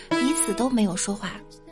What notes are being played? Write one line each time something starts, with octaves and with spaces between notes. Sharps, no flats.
E4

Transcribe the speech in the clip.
彼此都没有说话，